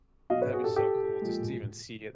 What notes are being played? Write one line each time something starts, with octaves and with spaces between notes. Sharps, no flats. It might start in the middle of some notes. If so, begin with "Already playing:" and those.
B2 F#3 D#5 F5
B4 C#5
F#4 G#4
G4 A4
G4 A4
A#2 F3 G#3